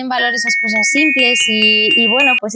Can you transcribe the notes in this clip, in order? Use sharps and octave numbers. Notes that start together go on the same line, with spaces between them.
A#6
C#7
C#7
D#7
F7
F#7
F7
F7
D#7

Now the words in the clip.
en valor esas cosas simples y, y bueno, pues